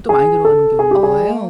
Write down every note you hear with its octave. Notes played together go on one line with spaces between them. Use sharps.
G#4
A4
G#4
G4
G#4